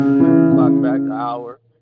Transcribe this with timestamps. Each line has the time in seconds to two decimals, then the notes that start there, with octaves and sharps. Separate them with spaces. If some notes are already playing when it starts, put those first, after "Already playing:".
Already playing: C#3
0.20 E3
0.51 C#3